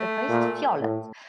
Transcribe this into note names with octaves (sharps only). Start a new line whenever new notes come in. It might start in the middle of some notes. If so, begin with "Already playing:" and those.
Already playing: A3
A#2
A2